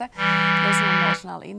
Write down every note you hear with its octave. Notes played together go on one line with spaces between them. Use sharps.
E3 G3